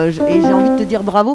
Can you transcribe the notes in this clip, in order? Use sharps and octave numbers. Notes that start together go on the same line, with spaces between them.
D4
E4
C4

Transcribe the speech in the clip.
et j'ai envie de te dire bravo